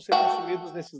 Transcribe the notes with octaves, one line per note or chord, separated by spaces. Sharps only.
A3 F#4 F#5 G5